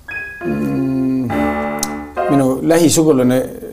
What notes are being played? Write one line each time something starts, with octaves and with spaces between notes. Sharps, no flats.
G#6 D#7
F4
D2 D4
F#4 C5 D#5 F5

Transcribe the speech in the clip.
mm, minu lähisugulane